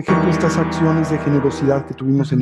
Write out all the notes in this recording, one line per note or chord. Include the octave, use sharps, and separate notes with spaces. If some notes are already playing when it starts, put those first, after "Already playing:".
E2 D#3 E3 G3 C#6